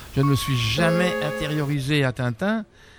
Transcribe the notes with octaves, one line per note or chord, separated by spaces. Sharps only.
C#6
A3 G#4 C5 C#5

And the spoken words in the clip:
Je ne me suis jamais intériorisé à Tintin.